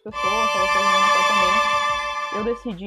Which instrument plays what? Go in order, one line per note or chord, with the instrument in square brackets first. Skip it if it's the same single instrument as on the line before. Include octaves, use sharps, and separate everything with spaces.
[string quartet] D5 A5 C6 D6